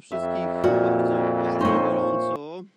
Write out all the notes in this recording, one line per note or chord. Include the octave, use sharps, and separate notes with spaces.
F2 E5
A#2 F#4
A3 D#4 C5 C#5